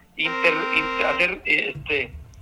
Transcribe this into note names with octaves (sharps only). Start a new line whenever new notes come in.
C4 A#4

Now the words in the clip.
inter, hacer este